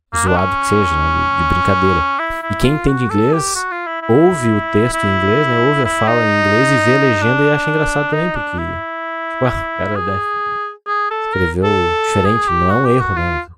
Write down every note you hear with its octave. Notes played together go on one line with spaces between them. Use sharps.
A#3
D4
C#4
E4
E4
F4
F#4
A4
G4
F#4
F4
E4
E4
E4
E4
D#4
D4
D#4
D4
E4
G#4
G#4
A4
A#4
A4
G#4
G4
F#4
G4
F#4
F4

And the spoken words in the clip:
zoado que seja, né? De, de, brincadeira. E quem entende inglês ouve o texto em inglês, né? Ouve a fala em inglês e vê a legenda e acha engraçado também, porque tipo, ah, o cara né, escreveu diferente, não é um erro, né? O